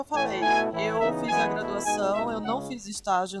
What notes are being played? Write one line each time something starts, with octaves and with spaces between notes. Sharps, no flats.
A2 E3 A3 G#5
B2 A3 E4 G#5
A2 E3 A3 E4
C#3 E3 B3 D#4 E5
F#2 E3 G#3 B3 G#5
E2 B2 A3 E4
B2 G#3 D#4 G#5
C#2 B2 G#3 D#4 E5
C#2 C#3 G#3 C#4 F#5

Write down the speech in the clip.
eu falei. Eu fiz a graduação, eu não fiz estágio